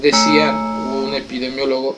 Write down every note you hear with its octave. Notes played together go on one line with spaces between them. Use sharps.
A3 C#5 G#5 A#5 E6 C#7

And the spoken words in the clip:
decían un epidemiólogo,